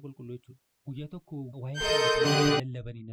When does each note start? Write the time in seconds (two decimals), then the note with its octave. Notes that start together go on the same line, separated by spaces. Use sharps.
1.79 A4 A#4 D#5 C6 G6
2.22 D3 G4 D#6 F#6